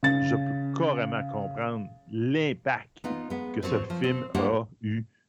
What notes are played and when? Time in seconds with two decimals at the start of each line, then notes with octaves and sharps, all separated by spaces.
0.03 C#3 A6
3.04 B3 D#4 F4
3.30 G#3 B3
3.63 F3 C4 C5 C#5
3.90 F3
4.04 C4
4.35 A2 A#3 D4 G4 C5 F#5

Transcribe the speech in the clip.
je peux carrément comprendre l'impact que ce film a eu